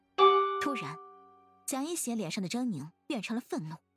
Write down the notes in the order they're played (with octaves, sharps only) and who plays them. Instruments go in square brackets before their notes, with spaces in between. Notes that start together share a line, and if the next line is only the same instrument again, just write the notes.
[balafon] G4 G#5 [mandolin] F#5 D6